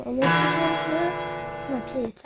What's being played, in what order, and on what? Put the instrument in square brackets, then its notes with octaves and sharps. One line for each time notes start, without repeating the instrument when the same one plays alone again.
[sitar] A#2 D3 E3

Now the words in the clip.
Energy Drink mehr. Snap hier jetzt